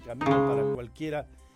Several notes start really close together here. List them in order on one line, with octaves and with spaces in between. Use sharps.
D#4 C#3 G#3